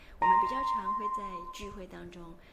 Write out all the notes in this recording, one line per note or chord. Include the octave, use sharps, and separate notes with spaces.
A#5 C6